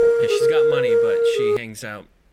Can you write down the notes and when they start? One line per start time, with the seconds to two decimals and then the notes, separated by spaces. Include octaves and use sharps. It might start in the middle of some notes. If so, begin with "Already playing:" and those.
Already playing: A#4
0.29 G#4
0.39 A#4
0.54 A#4
0.71 B4
0.87 A#4
1.34 G#4